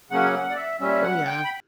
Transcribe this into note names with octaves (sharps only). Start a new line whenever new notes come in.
C#3 F#3 A#3 C#4 F#5
F#5
D5
E5
A#2 G3 C#4 E5
F#5
G5
B5